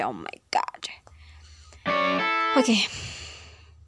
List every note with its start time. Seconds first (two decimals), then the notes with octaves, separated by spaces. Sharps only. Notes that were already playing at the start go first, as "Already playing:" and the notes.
1.87 F#2 C#5 D5
2.19 E4 A4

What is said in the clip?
Oh my god. Okay.